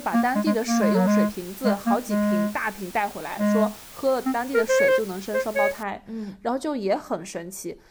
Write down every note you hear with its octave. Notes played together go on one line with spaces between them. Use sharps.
A#3
G#3
G#3
A#3
G#3
F#3
G#3
G#3
A#3
G#3
G#3
C4
A#4
C5
C#5
C5
C5
C#5